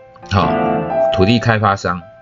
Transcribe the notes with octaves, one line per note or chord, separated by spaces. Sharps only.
E2 D3 F3 A3 D4
E5 G5